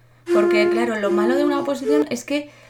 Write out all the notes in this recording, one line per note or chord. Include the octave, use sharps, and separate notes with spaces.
F4
F4
A4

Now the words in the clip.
Porque, claro, lo malo de una oposición es que